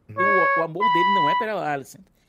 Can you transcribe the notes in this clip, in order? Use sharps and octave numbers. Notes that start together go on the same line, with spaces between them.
C#5
B5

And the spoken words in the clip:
Uhum. O, o amor dele não é pela Alicent,